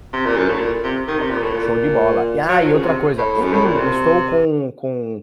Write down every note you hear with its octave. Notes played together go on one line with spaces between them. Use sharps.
C3
A#2
F#2
A2
A#2
C3
D#3
C3
A#2
A2
A#2
F#3
F3
C#3
C3
A2
F#2
A2
A#2
C3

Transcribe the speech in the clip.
Show de bola. E, ah, e outra coisa. Estou com, com.